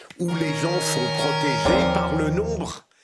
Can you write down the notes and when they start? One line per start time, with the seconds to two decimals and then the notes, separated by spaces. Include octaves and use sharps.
0.30 D#3 C#4 A#4
1.65 D#2 F3 C4 D5